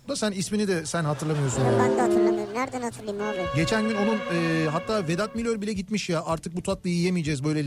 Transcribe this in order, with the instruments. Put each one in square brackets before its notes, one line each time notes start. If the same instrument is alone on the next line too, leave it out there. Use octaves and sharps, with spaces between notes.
[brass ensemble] A2 C3
G#3 F4
[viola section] B3 C#5